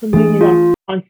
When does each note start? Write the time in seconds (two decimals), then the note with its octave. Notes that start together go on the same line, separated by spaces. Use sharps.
0.13 E3 A3 D4 G#4
0.41 F4